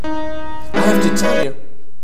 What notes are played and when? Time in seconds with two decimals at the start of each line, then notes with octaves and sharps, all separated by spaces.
0.04 D#4
0.74 G3 G#3 C#4 E4 B4
1.24 B4 C#5 D#5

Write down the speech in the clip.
And I have to tell you,